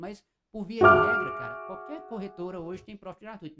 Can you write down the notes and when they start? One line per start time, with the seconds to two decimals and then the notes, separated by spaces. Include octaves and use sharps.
0.81 F#4 G#4 E5 D6 F6